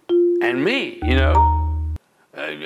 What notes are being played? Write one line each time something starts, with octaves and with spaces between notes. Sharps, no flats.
F4
D#2
A#5